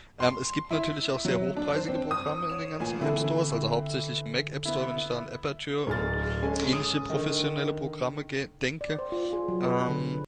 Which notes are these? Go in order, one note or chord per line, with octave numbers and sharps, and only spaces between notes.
C6
E4
F#3
D4
C5
C4
D#6
C#5 E7
A1 A#2 G#5
D3 E3 C4 E4 A4
B3 E4
D1 G#4 F6 A6
G#3 C#4 A4 G#5
D#6
D3 D#3
D5
C5
F4
G#4
F#3
B4
D3